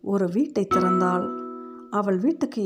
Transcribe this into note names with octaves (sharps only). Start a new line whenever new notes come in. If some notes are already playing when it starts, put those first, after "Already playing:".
B3 E4 F#4 E6